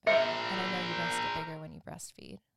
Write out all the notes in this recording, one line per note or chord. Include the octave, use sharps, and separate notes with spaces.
A#4 C5 E5